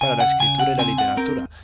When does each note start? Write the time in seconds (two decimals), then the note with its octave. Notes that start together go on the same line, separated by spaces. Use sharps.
0.01 C#3 G#5
0.20 F#5
0.40 C#3 G#5
0.59 F#5
0.79 C4 G#5
0.98 F#5
1.17 C4 A#4